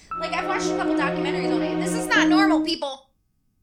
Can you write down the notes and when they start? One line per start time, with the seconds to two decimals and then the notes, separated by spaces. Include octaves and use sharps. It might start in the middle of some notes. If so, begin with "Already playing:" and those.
0.11 F3 D#4 F#4 E6
2.16 D#4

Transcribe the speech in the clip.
Like I've watched a couple documentaries on it. This is not normal, people.